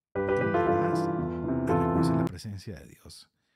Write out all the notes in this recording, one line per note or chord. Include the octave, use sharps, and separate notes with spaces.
G2 G4 B4
G4 B4
E3 G4 B4
F4 A4
G2 F4 A4
E3
E2
C3 E3
E2 F4 A4
C3 E3